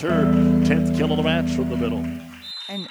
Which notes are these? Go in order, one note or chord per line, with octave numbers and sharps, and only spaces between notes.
E2 G3 A4 E5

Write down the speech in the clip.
her 10th kill of the match from the middle. And,